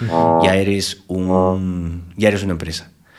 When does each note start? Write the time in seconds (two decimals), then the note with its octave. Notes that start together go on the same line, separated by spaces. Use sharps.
0.10 E2
1.28 F#2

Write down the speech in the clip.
ya, eres un, ya eres una empresa,